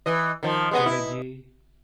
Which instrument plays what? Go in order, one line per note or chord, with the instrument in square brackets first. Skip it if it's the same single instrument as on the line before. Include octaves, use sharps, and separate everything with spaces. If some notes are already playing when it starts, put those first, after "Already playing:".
[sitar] E3 D#5
D#3 F3
G#3 B3 D#5
E4